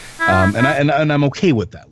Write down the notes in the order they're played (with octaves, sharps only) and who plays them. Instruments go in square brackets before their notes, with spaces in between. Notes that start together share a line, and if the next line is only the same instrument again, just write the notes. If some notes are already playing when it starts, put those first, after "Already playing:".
[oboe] E4
F4
E4
E4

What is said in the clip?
Um, and I and, and I'm okay with that.